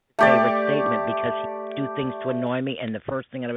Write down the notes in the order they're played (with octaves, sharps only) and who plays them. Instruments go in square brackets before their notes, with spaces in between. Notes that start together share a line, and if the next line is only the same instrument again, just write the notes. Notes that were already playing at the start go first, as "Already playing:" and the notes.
[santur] A3 G4 D5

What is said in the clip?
favorite statement because he do things to annoy me, and the first thing out of